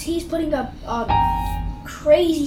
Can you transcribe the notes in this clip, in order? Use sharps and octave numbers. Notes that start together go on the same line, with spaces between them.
G1 E2 G5 G#5 A#5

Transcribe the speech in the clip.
he's putting up um, crazy